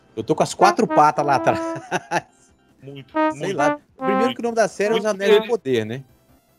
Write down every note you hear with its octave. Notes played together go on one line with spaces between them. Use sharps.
F4
D#4
E4
D#4
D4
C4
A#3
A3